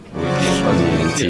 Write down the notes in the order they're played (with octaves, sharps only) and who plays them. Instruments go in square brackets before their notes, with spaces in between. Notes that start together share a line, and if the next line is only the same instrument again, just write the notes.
[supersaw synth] C#3 F3 F#3 F#4 D5 D6
A2 E3 A3 A5 C#6
D#6 G6 C#7 D7